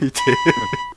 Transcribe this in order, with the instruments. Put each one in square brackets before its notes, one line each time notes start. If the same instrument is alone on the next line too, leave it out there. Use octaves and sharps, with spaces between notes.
[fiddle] B5